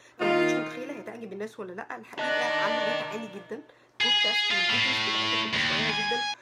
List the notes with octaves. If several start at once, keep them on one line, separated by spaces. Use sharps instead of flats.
D#3 A#3 D#4 F4
D4 A#4 D5 D#5 A5 F#6 A#6
G#4
F4
A2
D#2
G#5